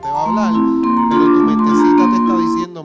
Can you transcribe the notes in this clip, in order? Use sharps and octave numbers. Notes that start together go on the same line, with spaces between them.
A5
A#5
A3 C6
C4 E4
A#3 C6
A#5
D4 F4 C6
D6
A3 D6
C6
D4 F4
A#5
A#3 C6
E4